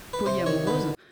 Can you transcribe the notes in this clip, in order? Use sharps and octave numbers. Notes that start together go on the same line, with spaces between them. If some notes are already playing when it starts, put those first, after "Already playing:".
B4
C3 C5
D#3 C#5
D3 B4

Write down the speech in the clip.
polyamoureuse,